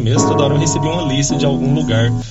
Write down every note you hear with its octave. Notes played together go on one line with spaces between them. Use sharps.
G#2 E3 A3 C#4 F#4
E2 C#3 E3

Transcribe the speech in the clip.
mesmo, toda hora eu recebi uma lista de algum lugar